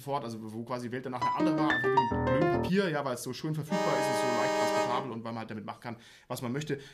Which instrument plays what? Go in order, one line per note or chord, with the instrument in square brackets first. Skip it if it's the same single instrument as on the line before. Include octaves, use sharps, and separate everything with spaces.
[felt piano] B5
D#4
D#4
A6
G4
A#5
E1
C5
F4
D#1
[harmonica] G3 D#4 G#4